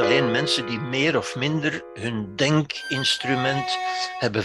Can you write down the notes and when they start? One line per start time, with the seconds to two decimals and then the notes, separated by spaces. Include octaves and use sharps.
0.01 F4 G#4 B4 D5
2.77 G6
3.21 F#4